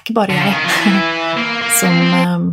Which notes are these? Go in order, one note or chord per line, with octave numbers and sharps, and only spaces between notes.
D3
C#3
D#3
F3
E3
A#3
A#3
C4
C4